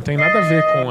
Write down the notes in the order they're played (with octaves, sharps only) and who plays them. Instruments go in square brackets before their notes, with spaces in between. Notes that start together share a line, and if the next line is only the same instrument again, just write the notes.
[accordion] D#5 [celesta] A6 C7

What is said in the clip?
tem nada a ver com